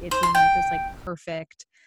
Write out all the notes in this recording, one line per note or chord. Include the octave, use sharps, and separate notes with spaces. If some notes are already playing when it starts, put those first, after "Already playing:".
C5
C6
G5